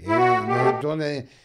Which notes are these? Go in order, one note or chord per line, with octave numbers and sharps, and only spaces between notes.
E4
F#4
B2 A3 G4
G4